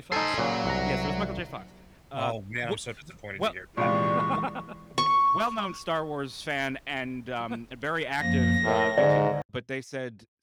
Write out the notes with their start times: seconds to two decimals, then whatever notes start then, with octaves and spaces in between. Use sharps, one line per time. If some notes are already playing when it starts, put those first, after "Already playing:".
0.12 D#4 A4 C5 G#5
0.38 A#2 C#3 F#3
0.66 C2 F#5 A#5
3.77 A#1 C3 E3 G#3 D5 F5 C#6
4.98 C#6
8.21 F#2 F3 A#3 A#6
8.65 A2 A#4
8.98 G#2 D3 D#4 D5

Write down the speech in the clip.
Fox? yes it was michael j fox uh, oh man, I'm so disappointed well- to hear that. well-known star wars fan and um a very active uh youtuber but they said